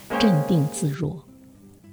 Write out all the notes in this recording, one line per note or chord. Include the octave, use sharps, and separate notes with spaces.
G#3 A#3 C#4 C5 C#5 G5